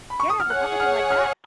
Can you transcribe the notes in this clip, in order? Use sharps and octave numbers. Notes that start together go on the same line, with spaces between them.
B5
C#6
D#6
F6
G#4 C#5 F#5 F#6
F6
F6